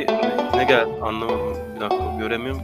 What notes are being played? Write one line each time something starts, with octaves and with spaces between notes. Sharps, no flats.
A3
B3
D4
F#4
A4
B4
F#4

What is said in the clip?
mi? Ne geldi? Anlamadım. Bir dakika göremiyorum